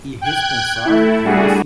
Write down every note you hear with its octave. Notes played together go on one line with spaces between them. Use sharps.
G5 F#6 G#6
A3 E4
G3 A3 D4 F#4 G#4